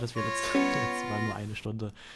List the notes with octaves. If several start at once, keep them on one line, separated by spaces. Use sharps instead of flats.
F4 C#5 A#6
G3 B3 C#4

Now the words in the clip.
dass wir letzt, letztes Mal nur eine Stunde,